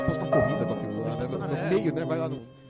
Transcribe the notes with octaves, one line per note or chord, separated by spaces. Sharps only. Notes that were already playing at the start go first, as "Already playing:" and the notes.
Already playing: C3 C#5 D#5
D#3
G#3 C#5 D#5
F2
C4
D#3
F#2
D#3
E3
C3
C3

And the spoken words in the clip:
Apostar corrida com aquilo lá, né? No, no estacionamento. meio, né? Vai lá no,